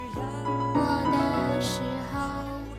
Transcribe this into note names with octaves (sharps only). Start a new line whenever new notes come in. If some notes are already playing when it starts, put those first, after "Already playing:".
Already playing: B5
A#2 G#3 C#4
A#2 G#3 C#4 B5
B5
E2 C#3 E3 B3 D#4 A#5
A#5
E2 C#3 E3 B3 D#4 B5
E5
B2 F#3 B3 E5
C#5
B2 F#3 B3 C#5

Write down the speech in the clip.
要我的时候。